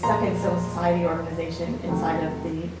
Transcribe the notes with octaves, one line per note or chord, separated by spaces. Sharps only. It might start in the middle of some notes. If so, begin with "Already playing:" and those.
A#2 F3 G#3 A#5 C6
C3 D#3 F#3 A3